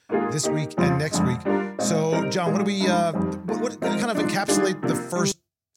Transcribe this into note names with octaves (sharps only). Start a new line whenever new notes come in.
G#2 D#3 A#3 F4 G#4
D#3 A#3 D#4 G4
F2 C3 F3 C4 F4
F2 D3 G#3
G3 D4 F4 A#4
A#2 G#3 C4 D#4
G3 C4 D#4 A#4
A#2 G#3 D#4 G#4
G2 D#3 G#3
F2 D#3 G3 C4
G#2 D#3 A#3 F4
F3 G#3 C4 D#4 A#4
G#2 F3 G#3 D4
D#3 G3 D4 F4 G#4
C3 F3 A#3 D4
G3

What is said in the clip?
this week and next week. So, John, what do we, uh, what, what kind of encapsulate the first